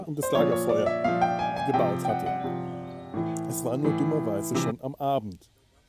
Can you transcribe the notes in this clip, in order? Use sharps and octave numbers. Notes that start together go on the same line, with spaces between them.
C5
A#2 F3 C#5
C#5
D5
E5
A#2 F3 F5
G5
G#5
G#5
C3 F3 G5
G5
F#5
F#5
C3 F3
A2 E3
A2 E3
C3 E3